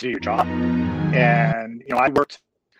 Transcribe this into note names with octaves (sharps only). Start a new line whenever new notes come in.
F2 F3 B3 D#4 A#5
A#5
G#2 D#3 F#3 G#5
A#5